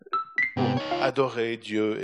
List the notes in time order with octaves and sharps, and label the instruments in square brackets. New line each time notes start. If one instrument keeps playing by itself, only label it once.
[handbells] E6
B6 C7
[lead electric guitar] G#2 [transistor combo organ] C3 B3 G5
[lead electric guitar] D#4 C#5
[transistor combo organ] F4 [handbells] F5